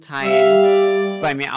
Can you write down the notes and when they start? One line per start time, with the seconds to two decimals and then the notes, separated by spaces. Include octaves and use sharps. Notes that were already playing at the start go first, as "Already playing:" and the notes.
0.22 G3 E5 F5
0.65 D5